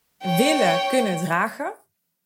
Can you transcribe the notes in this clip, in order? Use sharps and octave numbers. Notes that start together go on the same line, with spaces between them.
C#5 G5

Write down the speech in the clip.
willen kunnen dragen.